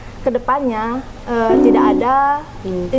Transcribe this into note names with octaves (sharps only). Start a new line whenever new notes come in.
C4 D4 F#4